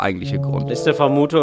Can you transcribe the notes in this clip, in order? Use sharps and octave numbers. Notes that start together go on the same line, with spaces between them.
C#3
E3 A4 D5
D5